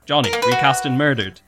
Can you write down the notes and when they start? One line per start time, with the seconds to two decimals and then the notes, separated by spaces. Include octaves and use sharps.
0.24 A#4
0.33 A#3
0.42 B4
0.51 F#4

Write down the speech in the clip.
Johnny, recast and murdered.